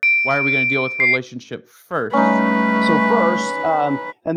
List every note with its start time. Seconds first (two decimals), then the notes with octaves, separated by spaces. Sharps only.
0.03 D7
1.00 C7
2.13 G3 A3 C#4 D#4 B4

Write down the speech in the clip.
why are we going to deal with relationship first? So first um, and